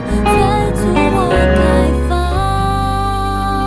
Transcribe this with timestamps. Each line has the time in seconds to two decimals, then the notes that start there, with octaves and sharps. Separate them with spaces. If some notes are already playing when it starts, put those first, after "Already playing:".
Already playing: B1
0.08 G#3
0.26 B3 G#4
0.44 B2
0.60 B1
0.78 G#3
0.96 B3 D4
1.13 B2
1.31 B1 F#3
1.49 G#3
1.67 B3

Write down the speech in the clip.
催促我开放。